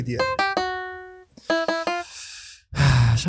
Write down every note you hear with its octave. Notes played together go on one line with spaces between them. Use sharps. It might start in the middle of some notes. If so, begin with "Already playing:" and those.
C5
G4
F#4
E4
E4
F4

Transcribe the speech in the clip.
ديالك. اش